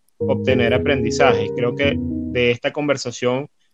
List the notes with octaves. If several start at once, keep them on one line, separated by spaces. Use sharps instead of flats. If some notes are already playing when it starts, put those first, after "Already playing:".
G#2 A#4
E2 G#4
E2
G#4
C#3
B4
G3 A#4
C#3
E2
D#4